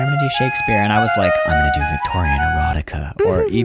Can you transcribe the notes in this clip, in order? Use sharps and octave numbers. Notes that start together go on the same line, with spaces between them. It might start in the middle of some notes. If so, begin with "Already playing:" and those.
Already playing: F5
G#5
F#5
F5
D#5
F#5
G#5
B5
A#5
G#5
F#5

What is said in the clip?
I'm gonna do Shakespeare," and I was like, "I'm gonna do Victorian erotica," or e-